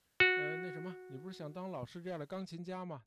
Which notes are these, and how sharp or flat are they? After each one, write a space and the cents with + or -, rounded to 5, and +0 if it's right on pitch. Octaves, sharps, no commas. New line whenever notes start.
F#4 -10